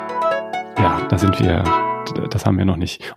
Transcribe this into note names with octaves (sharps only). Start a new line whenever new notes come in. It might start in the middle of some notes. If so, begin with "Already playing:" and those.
Already playing: A2 F#3 A3
B4
E5
C#5
F#5
C#3 A3 C#4 E4 F#5
F#4
E4
F#4
B2 A3 E4 F#4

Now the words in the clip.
Ja, da sind wir, das haben wir noch nicht.